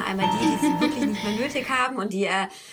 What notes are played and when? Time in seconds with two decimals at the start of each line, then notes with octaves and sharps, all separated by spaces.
0.21 A#1 A5 A#5 G7